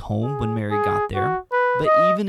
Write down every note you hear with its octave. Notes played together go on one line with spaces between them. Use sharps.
G#4
G#4
F#4
B4
D#5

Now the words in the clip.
home when Mary got there, but even